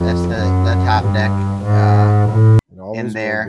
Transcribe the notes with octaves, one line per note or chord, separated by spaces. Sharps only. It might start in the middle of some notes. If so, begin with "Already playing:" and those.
Already playing: F2
F#2
G2
G#2
A2